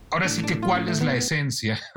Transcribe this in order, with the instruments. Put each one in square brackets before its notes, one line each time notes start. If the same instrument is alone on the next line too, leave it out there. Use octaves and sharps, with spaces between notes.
[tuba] A2 [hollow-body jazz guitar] D4
[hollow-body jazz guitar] D4
F4
C#4
A3
B3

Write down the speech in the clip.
Ahora sí que, ¿cuál es la esencia